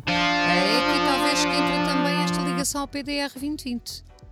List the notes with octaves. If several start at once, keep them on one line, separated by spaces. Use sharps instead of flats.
F3 D4 F4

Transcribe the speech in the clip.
Uh, é aqui talvez que entra também esta ligação ao PDR 2020.